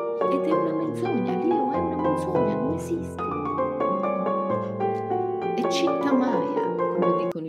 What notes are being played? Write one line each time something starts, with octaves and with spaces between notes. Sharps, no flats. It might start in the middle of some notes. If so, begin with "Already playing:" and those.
Already playing: A#4 D5 A#5 D6
F#3 C#5 C#6
D#3 C5 C6
A#2
G4 G5
B3
F#4 F#5
B3
G#4 G#5
F2 C5 C6
B5
D#3 C5 C6
C3 B4 B5
F2
F2
D#6
D3 D6
C#6
C4 C5 C6
C#5 C#6
G3
D5 D6
G3
C#5 C#6
A2 C5 C6
A3 G4 G5
A3 F#4 F#5
F3 G4 G5
C#5 C#6
C#4
D5 D6
C#4 B5
C5 C6
A#5
D4 B4 B5
A#4 A#5
F3
C5 C6
F3
C#5 C#6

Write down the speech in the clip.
Ed è una menzogna, l'io è una menzogna, non esiste. È citta maya, come dicono